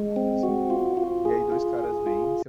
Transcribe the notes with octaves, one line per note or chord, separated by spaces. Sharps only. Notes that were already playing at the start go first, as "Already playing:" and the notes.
Already playing: G#3
C4
F#4
F4
F4
G#4
F4
G#4
F4